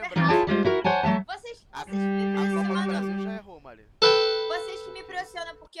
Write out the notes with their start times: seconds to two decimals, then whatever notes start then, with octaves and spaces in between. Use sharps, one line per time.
0.16 E3 F3 C4 D#4
0.28 E4 F4 G#4 C#5 G5 A5
0.47 G3 G#3 F4 C5
0.65 E4 F#4 A#4
0.84 C5 C#5 F#5 G#5 A5
1.03 F#3 A3 E5 A5
1.89 G3 G4
4.02 A4 B4 G5 A5